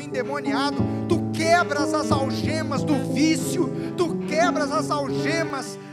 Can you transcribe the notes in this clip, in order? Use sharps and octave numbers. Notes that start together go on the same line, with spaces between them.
G#3
C#4
A2
A2
G#3
D#4
A2
A2
E3
C4
C#3
E4
F#3
C#4
C#3
C#3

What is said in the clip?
endemoniado, tu quebras as algemas do vício, tu quebras as algemas